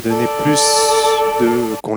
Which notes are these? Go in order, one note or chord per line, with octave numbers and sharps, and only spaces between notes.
A4 D5